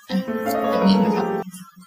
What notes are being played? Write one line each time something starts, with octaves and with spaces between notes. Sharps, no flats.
C4
A3
C#4 F5
D#5
A3 C#5
B4
A#3 A#4
A4
F3
G#4
A3 G4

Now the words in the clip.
อย่างนี้นะครับ